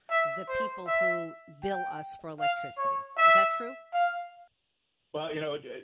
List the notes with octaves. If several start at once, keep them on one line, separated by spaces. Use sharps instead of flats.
E5
C5
E5
G5
F5
C#5
E5
F5